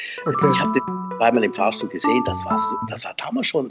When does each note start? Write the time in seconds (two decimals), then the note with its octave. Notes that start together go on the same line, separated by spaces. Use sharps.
0.18 B4
0.26 E6
0.35 D6
0.41 F#3 B5 E6
0.64 A3
0.88 F#3
1.11 B4
1.35 F#4
1.58 A3
1.81 B4
2.04 D4 A5 D6
2.28 F#2
2.50 A3 B5 E6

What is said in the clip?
Okay. Ich habe den zweimal im Fahrstuhl gesehen. Das war, so, das war damals schon.